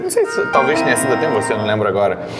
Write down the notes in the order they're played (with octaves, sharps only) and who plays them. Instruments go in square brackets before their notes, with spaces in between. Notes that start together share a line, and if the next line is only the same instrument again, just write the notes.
[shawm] D#4 [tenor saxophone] A#4
[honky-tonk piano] A#3 G5 [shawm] F5
[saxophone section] D#3 C4 [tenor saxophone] A#3 [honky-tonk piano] E4 D#7 [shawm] A#5
[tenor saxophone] A#3